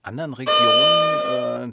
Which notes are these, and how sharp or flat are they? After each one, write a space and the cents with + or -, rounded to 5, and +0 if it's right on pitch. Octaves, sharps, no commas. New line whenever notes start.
D#5 -45